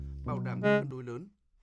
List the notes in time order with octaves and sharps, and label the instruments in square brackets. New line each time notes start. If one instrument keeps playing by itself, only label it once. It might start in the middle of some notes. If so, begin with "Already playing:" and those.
Already playing: [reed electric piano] C#2
B2 F#3
[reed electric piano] C#3 [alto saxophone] G#3